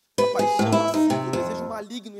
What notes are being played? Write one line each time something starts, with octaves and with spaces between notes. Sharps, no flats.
B4
G#4
A2
E4
D#4
C3
F2